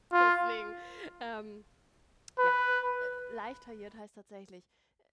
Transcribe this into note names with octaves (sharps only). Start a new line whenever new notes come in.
F4
B4